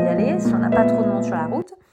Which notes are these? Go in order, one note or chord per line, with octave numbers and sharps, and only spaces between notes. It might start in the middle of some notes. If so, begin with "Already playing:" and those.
Already playing: A#2 F3 G#3 B3 D#5
G#3
A#2
B3 E5